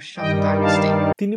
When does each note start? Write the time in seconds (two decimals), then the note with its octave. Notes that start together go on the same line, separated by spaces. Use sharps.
0.17 G2 D#3 G3 D#5 G5
0.61 F5 A5